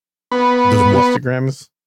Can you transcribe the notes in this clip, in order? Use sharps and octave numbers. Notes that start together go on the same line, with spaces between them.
B3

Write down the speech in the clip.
Does The what? boostagrams?